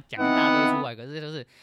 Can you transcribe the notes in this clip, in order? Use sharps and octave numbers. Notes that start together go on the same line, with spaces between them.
E3 B3 C4 D#4 F#5